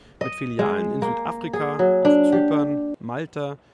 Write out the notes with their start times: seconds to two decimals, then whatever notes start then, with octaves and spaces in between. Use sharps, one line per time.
0.21 D#5
0.59 G#3
1.02 A#3
1.53 G#4
1.79 F#3
2.05 D4
2.32 G4